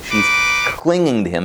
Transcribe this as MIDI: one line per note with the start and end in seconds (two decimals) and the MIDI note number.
0.10 0.71 63
0.10 0.71 71
0.10 0.71 86